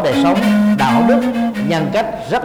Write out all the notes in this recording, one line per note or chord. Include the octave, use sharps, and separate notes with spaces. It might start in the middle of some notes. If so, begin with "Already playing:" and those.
C#4
G3
G#3
G#3
A#3
B3
A#3
G#3
G3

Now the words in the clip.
đời sống đạo đức nhân cách rất